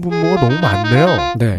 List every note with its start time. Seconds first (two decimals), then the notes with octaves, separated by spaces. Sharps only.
0.11 G#4
0.24 G#4
0.37 F4
0.49 D#4
0.61 D#4
0.73 F4
0.84 D#4
0.95 F4
1.07 D#4
1.18 F4